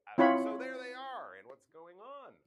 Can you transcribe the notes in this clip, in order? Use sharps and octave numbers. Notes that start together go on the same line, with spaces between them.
C4 E4 F4 C#5 B5